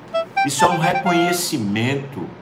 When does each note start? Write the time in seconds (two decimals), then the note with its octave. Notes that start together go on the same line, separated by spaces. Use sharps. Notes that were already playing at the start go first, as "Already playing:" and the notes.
0.14 E5
0.37 G5
0.60 A5
0.71 G5
0.83 G5
0.94 G5
1.06 F5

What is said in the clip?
Isso é um reconhecimento